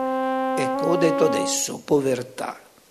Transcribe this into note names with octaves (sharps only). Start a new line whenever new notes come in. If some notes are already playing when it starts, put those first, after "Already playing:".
Already playing: C4
C#4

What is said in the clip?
Ecco, ho detto adesso povertà,